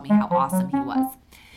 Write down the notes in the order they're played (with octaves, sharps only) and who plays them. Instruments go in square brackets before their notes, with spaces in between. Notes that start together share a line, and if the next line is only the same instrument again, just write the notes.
[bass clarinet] G#3
F3
F#3
C#4
C4